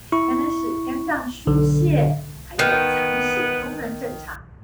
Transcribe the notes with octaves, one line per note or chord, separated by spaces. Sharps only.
E4 C#6
B1 D3
D#3 B3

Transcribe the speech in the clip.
才能使肝脏疏泄还有藏血的功能正常。